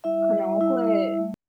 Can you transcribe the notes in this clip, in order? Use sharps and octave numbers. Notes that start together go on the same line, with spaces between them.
G3 E4 E5
G3
G3 E4 E5
G3
A3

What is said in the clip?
可能会，